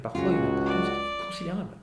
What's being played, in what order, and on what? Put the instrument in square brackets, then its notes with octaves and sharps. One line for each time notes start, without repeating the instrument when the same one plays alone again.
[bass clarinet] C#2 [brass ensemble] C#3 F#4 [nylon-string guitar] C#4 F4
[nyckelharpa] D5